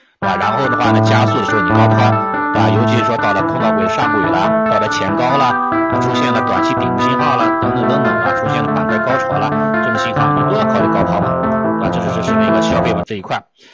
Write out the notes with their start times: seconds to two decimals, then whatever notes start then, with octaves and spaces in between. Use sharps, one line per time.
0.22 G3
0.42 A4
0.64 D4
0.85 A2
1.07 G3
1.28 A4
1.48 D4
1.70 A2
1.91 G3
2.12 A4
2.34 D4
2.55 A2
2.76 A3
2.97 A4
3.18 D4
3.39 E3
3.60 A3
3.82 A4
4.02 D4
4.24 E3
4.44 A3
4.66 A4
4.86 D4
5.08 E3
5.30 B3
5.50 G4
5.72 E4
5.92 B2
6.13 B3
6.35 G4
6.56 E4
6.77 B2
6.99 B3
7.19 G4
7.40 E4
7.63 B2
7.83 A3
8.05 F4
8.25 C4
8.46 D3
8.68 A3
8.89 F4
9.09 C4
9.32 D3
9.52 A3
9.74 F4
9.94 C4
10.16 D3
10.36 C3
10.59 A3
10.80 E3
11.00 F2
11.22 C3
11.43 A3
11.64 E3
11.85 F2
12.07 C3
12.28 A3
12.48 E3
12.70 F2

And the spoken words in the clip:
对吧？然后的话呢，加速的时候你高抛，对吧？尤其是说到了通道轨的上轨了，到了前高了啊，出现了短期顶部信号了，等等等等，对吧？出现了板块高潮了这种信号，你都要考虑高抛嘛，对吧？这是这是那个消费这一块。